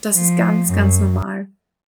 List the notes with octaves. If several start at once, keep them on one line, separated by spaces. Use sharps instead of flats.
F3
F#2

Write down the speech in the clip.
Das ist ganz, ganz normal.